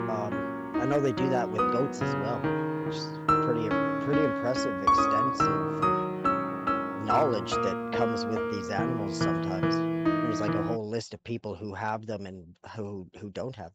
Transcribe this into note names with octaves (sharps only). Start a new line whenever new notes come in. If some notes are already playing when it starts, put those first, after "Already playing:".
Already playing: A#2 F#3
C#4
D#4
F#3
B3 D#6
C#3
D#3
D#3
D#3 E6
C#4
C#4
C#4
C#6
C#4 D#6
D#3 E6
F#3 D#6
C#4 E6
C#4 E6
A#2 E6
A#3 D#6
A#3
A#3
E3
E3
E3
D#4
E3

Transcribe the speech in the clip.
Um, I know they do that with goats as well. It's pretty pretty impressive, extensive knowledge that comes with these animals. Sometimes there's like a whole list of people who have them and who who don't have